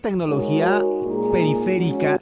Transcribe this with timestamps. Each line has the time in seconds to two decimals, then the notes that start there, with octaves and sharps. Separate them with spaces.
0.28 G#3 D#4 F#4 A#4 C#5
1.02 A#2 G#3 D#4 G#4
1.74 G#3 C#4 F#4 C#5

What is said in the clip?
tecnología periférica